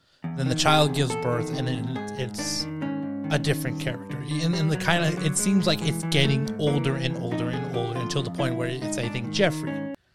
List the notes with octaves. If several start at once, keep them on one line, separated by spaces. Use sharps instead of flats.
E2
D#3
C3 G#4
E2
E2 A4
D#3
C3
E2
G#2 G#4
G#2
D#3 D4
D#3
G#2 C#4
G#2
D#3
D#3
G2
G2
D3
D3
G2 G3
G2 F#3
D3 F3
F3
D3 F#3
G#2 G#3
G#2
E3
E3
G#2 A3
G#2
E3 A#3
E3
F2
F2 D#4
D3 G#4
D3 G4
F2 F4
F2
D3 E4
D3
G#2 D#4
G#2 D4
D#3
D#3
G#2 C#4